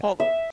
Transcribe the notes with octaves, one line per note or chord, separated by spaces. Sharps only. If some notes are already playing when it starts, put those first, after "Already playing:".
E5